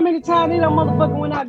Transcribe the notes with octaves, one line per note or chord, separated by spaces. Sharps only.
G2 C3 D#3 A3 B3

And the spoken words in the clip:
many times they done motherfucker went out